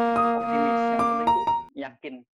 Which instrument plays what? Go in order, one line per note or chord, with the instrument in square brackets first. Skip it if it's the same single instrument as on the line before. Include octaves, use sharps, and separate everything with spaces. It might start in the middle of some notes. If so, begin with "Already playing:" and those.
Already playing: [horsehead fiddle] A#3
[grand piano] D#6
[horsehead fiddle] A#3
[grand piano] D6
A#5
A#5